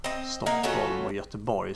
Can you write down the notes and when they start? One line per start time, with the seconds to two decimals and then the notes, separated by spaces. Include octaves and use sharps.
0.04 C4 D#5
0.46 A#3 D#4 D#5 F#5
0.63 A3 C#4 F4 F#4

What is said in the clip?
Stockholm och Göteborg.